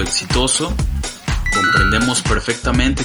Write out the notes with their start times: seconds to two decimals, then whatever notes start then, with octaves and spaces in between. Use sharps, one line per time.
1.46 B6
1.55 E6
1.64 F#6
1.73 F6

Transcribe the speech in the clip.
exitoso comprendemos perfectamente